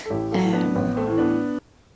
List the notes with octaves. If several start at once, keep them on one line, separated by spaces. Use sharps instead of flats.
A4
A1 E4 G4
F4 A4
A2 E3
B3 D4
A1 B3
A3 C4
A2 E3
B3 D4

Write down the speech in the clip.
Um,